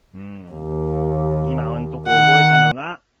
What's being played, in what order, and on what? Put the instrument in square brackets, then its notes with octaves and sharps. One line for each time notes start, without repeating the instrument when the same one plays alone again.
[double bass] D#2
[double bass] D#3 [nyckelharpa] F#5